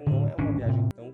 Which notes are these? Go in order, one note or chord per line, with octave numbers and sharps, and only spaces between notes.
A2 D3
D1 G#1 C#4 D4
A2 C3